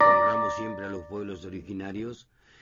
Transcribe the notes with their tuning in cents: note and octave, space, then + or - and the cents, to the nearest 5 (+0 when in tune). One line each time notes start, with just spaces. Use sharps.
D5 +0 A#5 +0